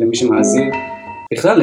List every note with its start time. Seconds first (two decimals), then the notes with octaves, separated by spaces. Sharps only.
0.18 F#4
0.37 G#3 C4 E5
0.58 B6
0.72 A#5 E7
1.07 A#5